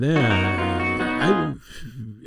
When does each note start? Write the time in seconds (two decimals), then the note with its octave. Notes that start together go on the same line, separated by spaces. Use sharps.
0.16 F#3 B3 D#4 F#4
0.30 F#4 A#4
0.44 F#4
0.58 F#3 B3 D#4 F4
0.80 F#4
1.00 F#3 B3 D#4 F#4
1.21 F4 G#4